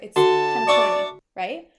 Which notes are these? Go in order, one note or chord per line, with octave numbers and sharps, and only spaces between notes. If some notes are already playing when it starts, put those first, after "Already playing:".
D3 F#4 A5
D4 D5 E5 C#6